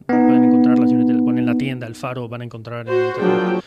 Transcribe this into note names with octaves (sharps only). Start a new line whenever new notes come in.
B3 D#4
F#4 C5
F3 F#3 A#3 D4 G#4 G5